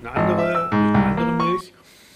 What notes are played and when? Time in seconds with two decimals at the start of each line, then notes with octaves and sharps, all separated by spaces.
0.16 G#1
0.38 E5
0.55 E6
0.72 G#2
0.94 C2
1.17 A#3
1.40 C#6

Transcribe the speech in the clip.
eine andere, durch eine andere Milch.